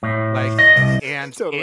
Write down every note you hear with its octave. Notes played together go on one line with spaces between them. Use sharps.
A2
D#5
C2